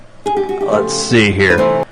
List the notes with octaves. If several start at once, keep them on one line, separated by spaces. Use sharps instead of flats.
G#4
G4
F#4
G4
C#3 F3 A3
B4
C3 E3 A3 C5